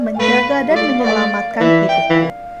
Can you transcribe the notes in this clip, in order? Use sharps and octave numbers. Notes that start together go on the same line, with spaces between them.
A3 B4
G3
A3 D5
B3
A3 D5
E3 E5
G5
E3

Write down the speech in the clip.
menjaga dan menyelamatkan hidupku.